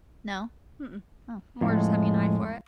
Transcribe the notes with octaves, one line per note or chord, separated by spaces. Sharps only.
F2 A2 G#3